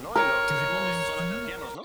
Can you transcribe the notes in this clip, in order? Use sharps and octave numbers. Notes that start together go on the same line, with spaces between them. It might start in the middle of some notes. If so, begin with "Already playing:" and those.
A#4 C#5